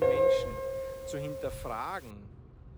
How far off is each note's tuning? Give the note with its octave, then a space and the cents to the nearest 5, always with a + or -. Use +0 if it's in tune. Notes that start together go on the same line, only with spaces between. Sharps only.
C5 +35